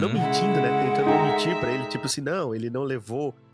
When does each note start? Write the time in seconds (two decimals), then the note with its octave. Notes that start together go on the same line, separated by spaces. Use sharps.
0.16 C#3 G#3 E4 A4 F#5
1.06 D#4 E5 G5 A#5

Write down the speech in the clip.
não mentindo, né? Tentando omitir para ele, tipo assim, não, ele não levou